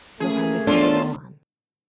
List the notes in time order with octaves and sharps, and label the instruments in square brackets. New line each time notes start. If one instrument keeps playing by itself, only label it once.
[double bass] A3 A#3 [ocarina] C#4 [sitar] G#4
[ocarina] B3 [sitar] C#4 F4 A4 [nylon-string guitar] D4